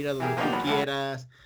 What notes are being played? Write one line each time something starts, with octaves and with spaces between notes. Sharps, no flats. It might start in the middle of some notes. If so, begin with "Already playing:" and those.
E3 E4 G4 G#4 A#4
F3 A#3 B3 D4 D#4 G4
E2 F#3 B5
C#2 F#4 A4 E5 B5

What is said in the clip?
ir a donde tú quieras,